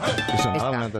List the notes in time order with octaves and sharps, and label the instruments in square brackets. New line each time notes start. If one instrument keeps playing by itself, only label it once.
[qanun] G5
A5
F#5
D#5